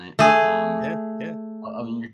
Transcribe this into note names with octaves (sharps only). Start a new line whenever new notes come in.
A3 G#4